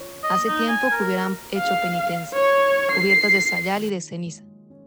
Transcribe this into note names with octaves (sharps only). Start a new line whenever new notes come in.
D#5
D#4
G#5
A#4
A#4
F5
C#5
C7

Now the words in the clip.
hace tiempo que hubieran hecho penitencia, cubiertas de sayal y de ceniza.